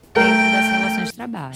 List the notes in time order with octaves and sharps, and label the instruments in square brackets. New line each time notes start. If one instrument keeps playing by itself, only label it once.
[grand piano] A3 A#4 [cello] G5